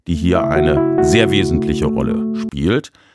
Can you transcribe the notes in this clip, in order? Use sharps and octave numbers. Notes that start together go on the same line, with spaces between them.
A3
E4 E5
C#3
F#4
C#3
E4
A3 F#4
C#3
A3
A3
A3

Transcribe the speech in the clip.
die hier eine sehr wesentliche Rolle spielt.